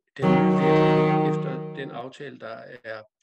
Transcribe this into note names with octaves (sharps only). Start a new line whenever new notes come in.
D#3 F#3
D#3 F#3